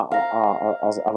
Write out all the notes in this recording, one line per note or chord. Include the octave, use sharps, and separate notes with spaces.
F5 A#5